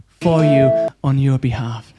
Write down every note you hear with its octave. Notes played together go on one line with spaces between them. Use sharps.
E3
A3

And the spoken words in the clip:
for you on your behalf.